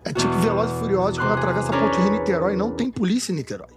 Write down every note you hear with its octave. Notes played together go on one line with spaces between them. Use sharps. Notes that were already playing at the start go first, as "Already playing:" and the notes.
E2 B2 F#4
C3 C6 F#6
G#4
C#4 D4 G#4 A#4 B4 C#5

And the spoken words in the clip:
É tipo Velozes e Furiosos quando atravessa a ponte Rio-Niterói não tem polícia em Niterói.